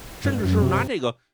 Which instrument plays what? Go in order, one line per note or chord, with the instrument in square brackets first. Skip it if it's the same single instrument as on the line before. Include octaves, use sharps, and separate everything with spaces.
[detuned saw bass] G2
F#2
C3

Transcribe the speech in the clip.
甚至是拿这个